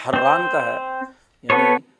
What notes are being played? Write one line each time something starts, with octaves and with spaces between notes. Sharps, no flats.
C4 C5
B3 A4 B4 C#5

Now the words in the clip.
حران کا ہے یعنی